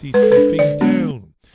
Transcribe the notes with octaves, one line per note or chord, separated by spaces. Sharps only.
G#3 B4
A4
B4
D4
D3 D5
G#3 B3 D4